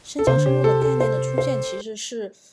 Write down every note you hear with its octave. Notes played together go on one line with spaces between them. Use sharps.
A4
C3 C5
D3
C3 G4
A4
A4
C5
C5